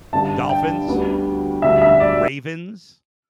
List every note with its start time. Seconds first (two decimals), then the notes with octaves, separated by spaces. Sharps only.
0.13 G1 G2 D3 A5
0.50 G5
0.88 D2 D3 G3 B3
1.62 E1 D2 D3 G3 E5
1.82 E5
2.00 D5